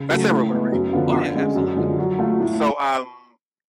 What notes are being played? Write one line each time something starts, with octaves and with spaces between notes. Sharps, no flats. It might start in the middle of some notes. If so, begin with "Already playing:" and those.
Already playing: C#3
F#3 A3
A2
G#3 B3
F#2
D3 F3 B3 F4
D3
G#3 C#4 G#4
F#2
D3 F3 G#3
F#3
A3 F4 A4
A2